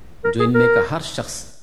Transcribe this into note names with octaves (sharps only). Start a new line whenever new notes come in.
A#4
G#4
A#4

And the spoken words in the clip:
جو ان میں کا ہر شخص